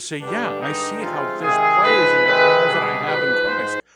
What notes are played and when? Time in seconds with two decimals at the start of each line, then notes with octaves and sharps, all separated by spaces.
0.20 G2 D3 G3 D4
0.61 G2 D3 G#3 D#4
1.02 C3 F3 G#3 F4
1.43 C3 D#3 G#3 G#4
1.84 G#2 F3 G#3 B4
2.25 C3 D#3 G#3 B4
2.66 B2 G3 G#4
3.06 G#2 F3 G#3 B4
3.47 G#2 C5